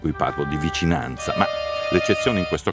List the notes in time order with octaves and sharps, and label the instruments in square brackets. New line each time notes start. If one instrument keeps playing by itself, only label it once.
[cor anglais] G4
[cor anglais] D5 [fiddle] D#5 F5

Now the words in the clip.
cui parlo di vicinanza, ma l'eccezione in questo